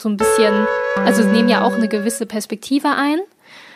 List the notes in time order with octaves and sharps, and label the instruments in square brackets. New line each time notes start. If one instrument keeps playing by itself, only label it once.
[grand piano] A4 [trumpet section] B4 [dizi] C#5
[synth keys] G3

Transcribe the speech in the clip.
so ein bisschen, also nehmen ja auch eine gewisse Perspektive ein.